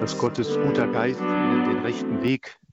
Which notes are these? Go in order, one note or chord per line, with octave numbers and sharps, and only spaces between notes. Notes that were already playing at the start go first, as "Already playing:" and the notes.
Already playing: D#3 G3 C4
D3 G3 B3
F#3 B3 D4
E3 A3 C4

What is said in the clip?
Dass Gottes ja. guter Geist ihnen den rechten Weg